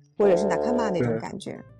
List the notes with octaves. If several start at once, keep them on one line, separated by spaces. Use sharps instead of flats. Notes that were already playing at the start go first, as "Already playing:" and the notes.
D2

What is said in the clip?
或者是哪看嘛那种感觉。